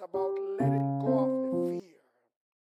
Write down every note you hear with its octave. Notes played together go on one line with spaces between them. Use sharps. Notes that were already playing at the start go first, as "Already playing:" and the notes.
G4
C#3
C4
F3